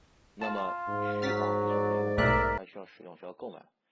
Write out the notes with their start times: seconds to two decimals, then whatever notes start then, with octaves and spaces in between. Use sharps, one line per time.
0.41 F4 A5
0.88 G#2
1.22 F#3 F6 A6 B6
1.69 D5
2.18 B1 A3 A#4 D5 E5 F#6